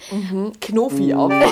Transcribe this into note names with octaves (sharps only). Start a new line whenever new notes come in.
C#3
G4 D5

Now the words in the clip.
Mhm. Knofi auch vor